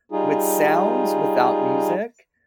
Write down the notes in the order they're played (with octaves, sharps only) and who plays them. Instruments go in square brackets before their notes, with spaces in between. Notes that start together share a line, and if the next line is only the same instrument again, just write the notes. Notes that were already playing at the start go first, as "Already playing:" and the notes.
[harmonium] G3 D#4 F4 G#4